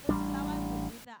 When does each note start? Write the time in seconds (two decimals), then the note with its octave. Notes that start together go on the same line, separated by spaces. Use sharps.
0.09 A1 G3 D4